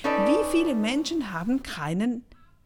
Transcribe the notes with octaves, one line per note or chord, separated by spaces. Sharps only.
C#4 D#4 A4 B4 D5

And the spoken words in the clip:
Wie viele Menschen haben keinen